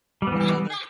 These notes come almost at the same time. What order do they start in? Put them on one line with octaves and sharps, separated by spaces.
G3 B3 E3